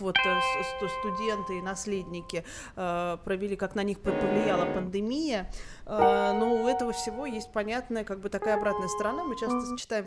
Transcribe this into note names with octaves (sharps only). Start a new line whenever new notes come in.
C5 G5
D2 D#3 G#3 B3 F#4 C#5
A#4 F#5
G#4 A4 G#5
C6
B3 D6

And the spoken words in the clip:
вот э, студенты и наследники э, провели, как на них повлияла пандемия, э, но у этого всего есть понятная как бы такая обратная сторона. Мы часто читаем